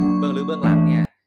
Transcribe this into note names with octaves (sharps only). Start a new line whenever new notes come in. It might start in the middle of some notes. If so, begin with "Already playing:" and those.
Already playing: F#3 A#3 D4 C#6
E3 A3 D4